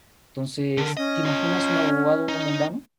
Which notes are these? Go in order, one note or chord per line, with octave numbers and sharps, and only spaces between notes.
D3 A#4
C#4 D#5
F4 D#5
D#4